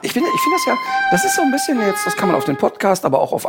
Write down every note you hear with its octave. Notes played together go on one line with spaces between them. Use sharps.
C6
G5
G#4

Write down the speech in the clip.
Ich finde, ich finde das ja, das ist so ein bisschen jetzt, das kann man auf den Podcast, aber auch auf